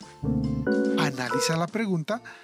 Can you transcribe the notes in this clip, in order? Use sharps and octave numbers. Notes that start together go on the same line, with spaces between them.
C#2 B2 D3 A3 A#3 C4
G#3 A3 C#4 F#4 B4 F#6
A#4 B4 B5 E6 F#6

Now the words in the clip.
Analiza la pregunta